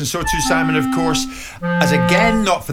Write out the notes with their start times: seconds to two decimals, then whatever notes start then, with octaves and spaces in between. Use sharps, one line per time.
0.24 A5
0.45 C4
1.63 F3